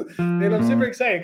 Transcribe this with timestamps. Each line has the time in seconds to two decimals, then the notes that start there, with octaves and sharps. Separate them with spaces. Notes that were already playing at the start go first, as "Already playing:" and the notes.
0.19 F3
0.59 A#2